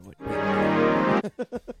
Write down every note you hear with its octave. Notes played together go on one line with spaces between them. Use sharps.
D#3 G3 C#4 G#4
D#3 A#3 F4
F3 G#3 C4 G4